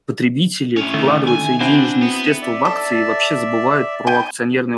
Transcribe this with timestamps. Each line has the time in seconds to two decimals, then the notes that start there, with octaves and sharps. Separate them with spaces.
0.77 A2 C#4
0.94 D3 D#3 A3
1.28 G#5
1.60 C4 D4 E4 F#4
2.02 B3
2.42 D5 E5
2.65 A4
4.07 G5 G#5 C6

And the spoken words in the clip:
потребители, вкладывают свои денежные средства в акции и вообще забывают про акционерное